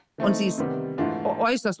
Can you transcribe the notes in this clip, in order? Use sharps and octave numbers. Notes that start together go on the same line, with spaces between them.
E3 A3 C4 D#4
C3 D#3 G3 B3
G#2 E3 A3 D4 F4